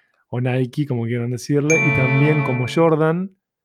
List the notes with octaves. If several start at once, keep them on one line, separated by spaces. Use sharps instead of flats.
C#3 A3 D7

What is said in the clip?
o Nike, como quieran decirle, y también como Jordan